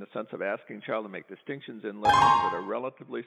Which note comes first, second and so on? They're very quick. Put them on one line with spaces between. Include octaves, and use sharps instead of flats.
G#5 G6 C6 C#6 A#5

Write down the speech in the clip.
the sense of asking child to make distinctions in listening that are relatively